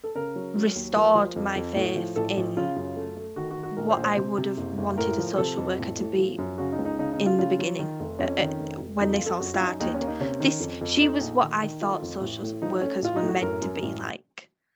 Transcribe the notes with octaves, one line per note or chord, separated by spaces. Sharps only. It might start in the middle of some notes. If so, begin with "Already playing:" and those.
A4
C#3 A#4
F#3
F#3
D#2
F3 A#4
F3
F2
F2
A2
F3
A1 A4
A1
C#3 F4
F#2
A3
A3
D#3 F#4
F#4
D#3
F#4
A#1 A#4
C5
A#1
C5
C3
C3
F#1
F#1
A2 A#4
F3
C3 A4
F2
A1
A2
F3
F#2
C#3 F#4
D#4
C#2
D#4
C#3 D#4
D#4
C#3
F4
C#3 F4
F#3
D#3
F1
F2 C#4
D#3
F1
F1
F2 D#4
F4
F2
A4
F#2 F#4
F4
F#2
D#4
D#2 D#4
C#4
A#3
D#4
C3 C#4
D#3
F2
F2
A3 D#4
A#1
D#3
D#3
A3 F4
F2
A1
A2
F3 D#4
A3 C#4
A1 F4
D#4
A2
F#4
F#2 A#4
F#2
A1